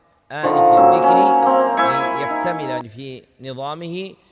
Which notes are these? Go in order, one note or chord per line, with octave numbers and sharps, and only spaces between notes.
D3 D#3 F3
F#3 A#3 C#4 E5
C#4 A#4
A#3 C4
E4 E5 G#5 C#6
D#4